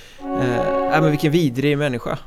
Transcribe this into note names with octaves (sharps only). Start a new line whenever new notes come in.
C#4 F#4 C#5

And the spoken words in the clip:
ja. eh, äh, men vilken vidrig människa